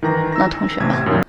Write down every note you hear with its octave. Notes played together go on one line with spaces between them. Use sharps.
D#3 E3 A#5 A#6
E6 A#6
A1 C3 G#6
F#2 A#2 D#3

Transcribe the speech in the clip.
那同学们，